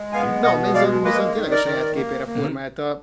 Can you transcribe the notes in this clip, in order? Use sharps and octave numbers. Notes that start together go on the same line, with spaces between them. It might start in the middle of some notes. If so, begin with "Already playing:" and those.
Already playing: G#3
B3 F5 G#5
B2 D#5 F#5
G#3 D5 F5
A#3 B4 D#5
D#3
A#4 D5
D#3
A#3
A#3